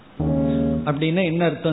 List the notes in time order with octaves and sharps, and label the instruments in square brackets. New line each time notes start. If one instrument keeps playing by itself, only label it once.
[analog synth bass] D#2 [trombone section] C#3 G#3 C#4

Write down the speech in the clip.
அப்படின்னா என்ன அர்த்தம்?